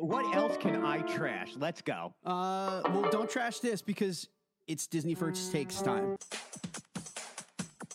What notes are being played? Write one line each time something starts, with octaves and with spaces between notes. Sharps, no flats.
G#3 E4 C6
D4 D5
F#4 D#5
F#3 A3 E4 E5
F4
C#5
C#3 F#3 D4
G#4 A4 D5
F#3
G3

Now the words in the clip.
What else can I trash? Let's go. uh, well, don't trash this because it's Disney First Takes time.